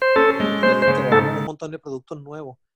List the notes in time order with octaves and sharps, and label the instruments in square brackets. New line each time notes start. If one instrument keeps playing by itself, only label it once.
[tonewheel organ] C5
[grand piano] C#4 [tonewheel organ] A4
[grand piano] G#3
[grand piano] G#3 [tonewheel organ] C5
[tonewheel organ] C5
[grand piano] C#3
[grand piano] G#2 [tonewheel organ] A4